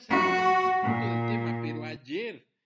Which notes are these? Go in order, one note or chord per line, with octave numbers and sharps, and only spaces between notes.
F#4
A#2